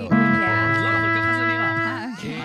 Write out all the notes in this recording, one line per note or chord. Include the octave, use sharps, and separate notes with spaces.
C#3 G#3 A#3 E4
A2